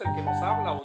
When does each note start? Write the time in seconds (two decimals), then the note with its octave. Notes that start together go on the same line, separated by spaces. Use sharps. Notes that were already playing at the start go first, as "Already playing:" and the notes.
0.04 G1 G2 D3 G5 A#5
0.27 F#5 A5
0.49 F#5 A5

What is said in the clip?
el que nos habla o